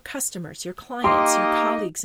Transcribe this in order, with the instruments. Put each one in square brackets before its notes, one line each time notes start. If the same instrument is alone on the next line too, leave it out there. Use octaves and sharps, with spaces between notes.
[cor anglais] A#3 [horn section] D#4 D#5 [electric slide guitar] G4 [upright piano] C6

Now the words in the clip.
customers, your clients, your colleagues,